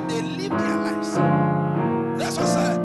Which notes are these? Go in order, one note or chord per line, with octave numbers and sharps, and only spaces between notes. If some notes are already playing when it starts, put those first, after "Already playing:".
Already playing: F2 C3 D#3
G#2 E3 G#3 C#4 E4
G2 D3 F3 G#3 C#4
A2 F#3 A#3
A#2 F3 A3 D4